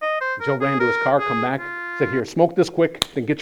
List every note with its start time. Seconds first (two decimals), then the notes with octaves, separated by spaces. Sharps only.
0.02 D#5
0.21 C5
0.40 A#4
0.61 G#4
0.80 A#4
1.19 G#4
1.59 F4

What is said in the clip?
And Joe ran to his car, come back, said, Here, smoke this quick, then get